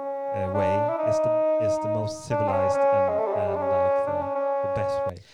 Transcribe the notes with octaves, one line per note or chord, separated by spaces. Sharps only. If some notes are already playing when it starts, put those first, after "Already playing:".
Already playing: C#4
C#4
D4
E4
D#4
D4
C4
C#4
C#4
G#3
A3
G3
G#3
G3
D4
C#4
D4
C#4
C#4